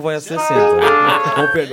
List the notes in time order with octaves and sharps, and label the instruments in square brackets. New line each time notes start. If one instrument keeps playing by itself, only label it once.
[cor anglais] D#4
[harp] G#4
[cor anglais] D4 [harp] A4 F5 D#6
[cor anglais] C#5
[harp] G6